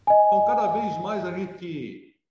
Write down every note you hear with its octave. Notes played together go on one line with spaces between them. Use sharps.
D#5 G#5